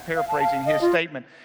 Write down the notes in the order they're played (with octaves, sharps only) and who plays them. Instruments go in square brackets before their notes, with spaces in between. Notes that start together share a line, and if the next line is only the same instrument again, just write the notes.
[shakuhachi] F5
A5
F5
D#5
F4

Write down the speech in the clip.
paraphrasing his statement